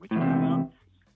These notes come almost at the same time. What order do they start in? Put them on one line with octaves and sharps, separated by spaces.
A2 E2 C3